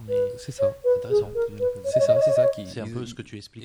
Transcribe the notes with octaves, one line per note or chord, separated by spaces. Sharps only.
B4
C#5
B4
G#4
A#4
B4
C#5
D#5
C#5
D#5
C#5
D#5
C#5
D#5
C#5